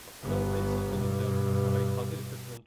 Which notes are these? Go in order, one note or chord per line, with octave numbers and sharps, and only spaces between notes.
G1 B3
G2 B2